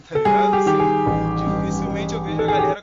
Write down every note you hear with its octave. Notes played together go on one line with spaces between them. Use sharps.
A4
G3 G#4
G4
D#3 G4
G#4
A1
G2
G3
D#3
A4
G#4
G4